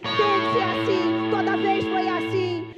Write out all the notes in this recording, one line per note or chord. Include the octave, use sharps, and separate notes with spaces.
A2 C#5